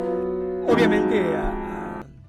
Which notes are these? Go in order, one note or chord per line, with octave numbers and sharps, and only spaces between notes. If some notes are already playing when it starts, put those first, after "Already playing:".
Already playing: F#3 B3 F4
F2 F3 G#3 D#4 F#4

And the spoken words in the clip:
Ovviamente ha, ha-